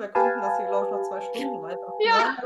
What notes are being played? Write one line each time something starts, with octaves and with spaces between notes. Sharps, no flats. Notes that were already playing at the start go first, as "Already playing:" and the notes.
G4 B4 F5 G#5 A5